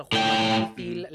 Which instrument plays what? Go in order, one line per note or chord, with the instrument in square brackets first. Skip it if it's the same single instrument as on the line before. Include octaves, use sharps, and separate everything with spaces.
[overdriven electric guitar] A2 G5